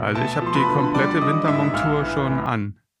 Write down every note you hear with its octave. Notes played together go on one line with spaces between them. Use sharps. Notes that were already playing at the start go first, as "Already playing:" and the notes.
Already playing: B2
A3 A4 A5
F3 C6
B4 B5
D3
G3 D5 D6
D#3 D#5 D#6
G#2 E5 E6
A#1 F5 F6
E3
A2